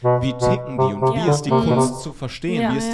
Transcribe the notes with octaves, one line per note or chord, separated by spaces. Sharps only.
B2
B2
C3
C3
D3
C3
B2
C3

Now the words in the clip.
wie ticken die und Ja. wie ist die Kunst zu verstehen, Ja, wie ist ja.